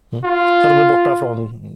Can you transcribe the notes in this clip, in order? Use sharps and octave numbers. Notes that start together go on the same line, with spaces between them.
F4